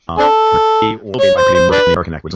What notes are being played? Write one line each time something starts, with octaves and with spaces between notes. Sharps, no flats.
C4 D4 A4
C#5
C5
C5
D4 B4